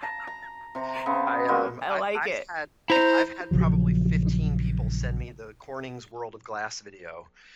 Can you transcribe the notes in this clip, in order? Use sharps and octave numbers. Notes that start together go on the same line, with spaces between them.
A5 A#5
A#5
C3 A#5
C#3 B3 C4
F#3 G#3 A#3 B3
E4 C5 A#5
A#1 C#3 F3 F#3